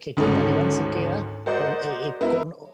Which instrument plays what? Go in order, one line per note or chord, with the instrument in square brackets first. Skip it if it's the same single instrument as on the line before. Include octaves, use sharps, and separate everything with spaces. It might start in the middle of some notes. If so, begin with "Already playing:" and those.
[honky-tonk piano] D2 G#2 D#3 A3 C#4
F#4 A#4 C5 D5 D#5 F#5
B3 E4 A#4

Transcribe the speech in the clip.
que, que el talibán se queda eh, con,